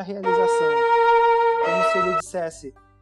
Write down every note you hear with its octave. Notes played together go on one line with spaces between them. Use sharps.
A#4
E5